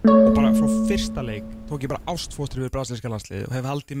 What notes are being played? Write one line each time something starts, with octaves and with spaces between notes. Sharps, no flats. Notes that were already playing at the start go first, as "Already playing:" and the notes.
A3 C#5